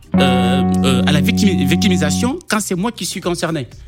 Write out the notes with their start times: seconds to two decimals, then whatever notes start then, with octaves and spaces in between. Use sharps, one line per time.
0.14 F#2 F#4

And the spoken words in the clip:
euh, euh, à la victimi- victimisation quand c'est moi qui suis concerné.